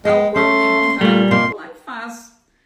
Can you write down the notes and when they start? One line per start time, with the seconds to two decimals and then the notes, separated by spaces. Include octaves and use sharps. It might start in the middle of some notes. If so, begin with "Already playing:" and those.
0.05 G#3 D#5 G5
0.36 A3 C#4 C6
1.01 A#2 G3 A3 F4
1.31 B2 A#3 C6